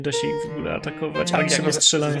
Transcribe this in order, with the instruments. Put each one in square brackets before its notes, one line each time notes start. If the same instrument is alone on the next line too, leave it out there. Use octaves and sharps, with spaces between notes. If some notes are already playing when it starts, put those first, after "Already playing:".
[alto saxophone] A#4
[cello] D3
D#3
[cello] F3 [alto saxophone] C5
[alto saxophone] D#5